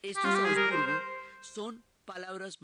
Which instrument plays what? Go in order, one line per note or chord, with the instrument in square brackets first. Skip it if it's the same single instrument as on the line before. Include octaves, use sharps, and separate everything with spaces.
[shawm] G4
[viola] G3 [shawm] F4
[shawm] G4
G#4
A#4
C5
C5